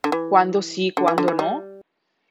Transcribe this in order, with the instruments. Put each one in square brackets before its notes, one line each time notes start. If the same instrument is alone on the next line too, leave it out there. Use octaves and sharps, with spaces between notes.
[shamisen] D3
E3
D3
E3
D3
E3
G3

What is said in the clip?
cuándo sí, cuándo no.